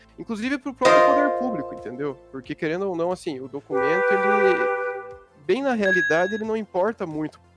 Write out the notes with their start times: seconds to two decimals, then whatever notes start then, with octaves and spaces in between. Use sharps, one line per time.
0.85 F4 A#4 C5 D#5
3.71 G4 B4
5.85 G#6